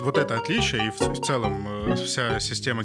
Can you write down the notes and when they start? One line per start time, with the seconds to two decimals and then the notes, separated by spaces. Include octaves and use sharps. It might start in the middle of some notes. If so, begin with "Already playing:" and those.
Already playing: C#5
0.14 G3 C#4 B4
0.37 A#4
0.58 C#2 G4
0.79 G4
1.00 C#3 F#3 B3 A#4
1.23 A#4
1.44 C#2 G4
1.87 B2 F#3 C#4
2.30 C#2 G4